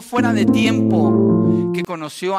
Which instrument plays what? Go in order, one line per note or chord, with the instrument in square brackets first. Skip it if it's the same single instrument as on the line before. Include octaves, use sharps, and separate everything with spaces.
[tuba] A2 [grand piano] C4
[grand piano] A#3
C4
A#3
[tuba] A2 [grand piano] C4
[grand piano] G3 G4
F4
G3 G4
F3 F4
F3 F4